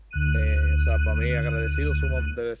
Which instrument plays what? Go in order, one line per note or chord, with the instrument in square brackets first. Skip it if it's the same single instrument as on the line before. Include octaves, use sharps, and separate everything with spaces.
[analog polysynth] D2 F#6 D#7